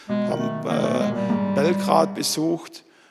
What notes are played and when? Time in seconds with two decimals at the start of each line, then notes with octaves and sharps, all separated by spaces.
0.09 B2 G#3
0.30 D#3
0.39 A3
0.50 D#3
0.70 D#3 A#3
0.79 G#3
0.82 A#2 A3
0.90 B2
1.00 G#3
1.10 A#2
1.15 G3
1.30 G#2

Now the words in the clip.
haben äh, Belgrad besucht